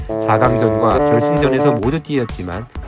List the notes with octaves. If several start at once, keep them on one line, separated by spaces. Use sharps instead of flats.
A2
C3
D3
D3
C3
D3